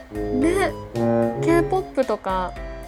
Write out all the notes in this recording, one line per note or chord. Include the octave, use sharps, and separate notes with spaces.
G#2
A#2
C#3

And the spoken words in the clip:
当にね K-POP とか